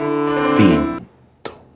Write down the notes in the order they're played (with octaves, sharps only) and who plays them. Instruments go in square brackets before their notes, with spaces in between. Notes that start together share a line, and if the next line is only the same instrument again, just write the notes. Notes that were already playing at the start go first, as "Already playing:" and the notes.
Already playing: [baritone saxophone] D3 [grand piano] E4
[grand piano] D4
C4
D4
E4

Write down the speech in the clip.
vinto.